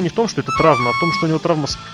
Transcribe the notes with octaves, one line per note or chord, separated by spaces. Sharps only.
E6
C#6
E5
D6
C#6